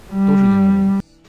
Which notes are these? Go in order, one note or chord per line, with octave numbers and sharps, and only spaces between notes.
G3